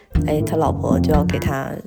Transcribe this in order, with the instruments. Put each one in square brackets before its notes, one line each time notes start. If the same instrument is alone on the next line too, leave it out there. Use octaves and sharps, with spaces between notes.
[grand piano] A#1 [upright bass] D#3
[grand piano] A2 A3
F#1
F2 C3 F3
[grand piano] F#1 [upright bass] F3
[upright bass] C#3
[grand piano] F3